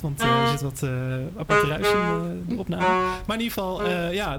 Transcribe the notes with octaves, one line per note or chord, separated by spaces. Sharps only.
A#3
G#3
G#3
F#3
G#3